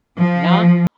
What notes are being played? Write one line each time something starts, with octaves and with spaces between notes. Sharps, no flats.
F3